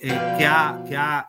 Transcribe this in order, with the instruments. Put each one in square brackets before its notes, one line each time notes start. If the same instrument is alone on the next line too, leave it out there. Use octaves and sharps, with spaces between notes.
[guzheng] B2 F3 B3 D5 F5 G5